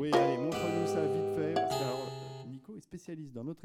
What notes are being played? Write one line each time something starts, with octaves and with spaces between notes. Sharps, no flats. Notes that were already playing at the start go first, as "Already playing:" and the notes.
C4 F4 A#4 B4 D#5
G#2 B3 G4
E4 F#5
C3 G#4 A5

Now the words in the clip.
Oui, allez, montre-nous ça vite fait, parce que alors euh, Nico est spécialiste dans notre